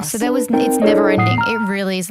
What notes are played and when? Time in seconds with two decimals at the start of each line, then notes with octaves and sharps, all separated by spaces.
0.22 D4 B4
0.53 C4 D#4 A#4 G5
0.82 D4 E4 G#4 A4 C#5 D#5
1.17 A2 F#5 D#6 C7
1.38 A#5 F6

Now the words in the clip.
us. So there was it's never ending. It really is.